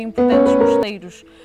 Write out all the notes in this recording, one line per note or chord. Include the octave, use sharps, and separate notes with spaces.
B3
C#4
B4
A#4